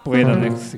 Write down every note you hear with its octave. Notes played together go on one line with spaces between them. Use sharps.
B3
C3
F#3
A#2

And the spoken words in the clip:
povedano, si